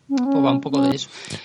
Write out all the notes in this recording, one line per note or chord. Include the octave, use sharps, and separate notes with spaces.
C#4
B3
C#4
C#4